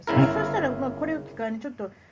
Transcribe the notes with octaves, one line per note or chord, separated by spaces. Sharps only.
G1 C#3 E4 A#4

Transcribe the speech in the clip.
そ,、そしたら、まあ、これを機会にちょっと、